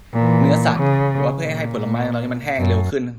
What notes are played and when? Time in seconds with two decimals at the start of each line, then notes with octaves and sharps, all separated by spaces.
0.14 A#2 E3
0.77 C#3
1.42 A#2
2.58 F#2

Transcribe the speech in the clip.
เนื้อสัตว์ หรือว่าเพื่อให้ผลไม้เรานี่มันแห้งเร็วขึ้น